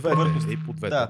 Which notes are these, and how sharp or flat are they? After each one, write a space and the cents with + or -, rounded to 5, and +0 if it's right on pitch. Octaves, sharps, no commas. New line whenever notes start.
D#3 +30